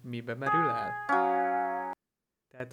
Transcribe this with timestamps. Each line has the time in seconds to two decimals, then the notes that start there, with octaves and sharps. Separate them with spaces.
0.46 G#4
1.09 F#3 C#4 F5